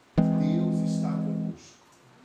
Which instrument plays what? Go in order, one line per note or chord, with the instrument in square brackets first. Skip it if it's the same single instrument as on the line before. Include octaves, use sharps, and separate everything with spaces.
[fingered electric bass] E3 G#3 C4